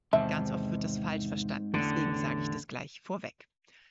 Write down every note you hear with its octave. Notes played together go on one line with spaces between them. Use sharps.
E2 G#2 C3 D#3 C4 E5 A5
A1 E2 A2 D3